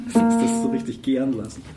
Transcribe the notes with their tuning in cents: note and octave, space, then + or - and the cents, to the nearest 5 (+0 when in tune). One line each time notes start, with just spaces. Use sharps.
A#3 -20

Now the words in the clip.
das so richtig gären lassen.